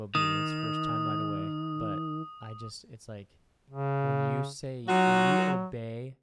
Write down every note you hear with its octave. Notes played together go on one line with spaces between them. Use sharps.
D#3 D#6
C#3
F#3 D#4 F4 F#4